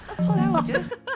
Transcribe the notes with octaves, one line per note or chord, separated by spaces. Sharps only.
F3
D#3
A#3